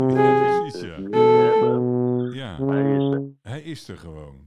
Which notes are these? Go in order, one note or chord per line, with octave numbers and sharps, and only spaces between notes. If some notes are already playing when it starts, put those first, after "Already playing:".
Already playing: C3
G#4
B2 A4
B2
C#3